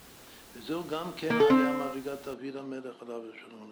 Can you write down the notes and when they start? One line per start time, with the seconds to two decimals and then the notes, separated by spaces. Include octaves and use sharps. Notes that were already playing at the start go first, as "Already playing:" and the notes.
1.30 A#3
1.40 A4
1.50 C4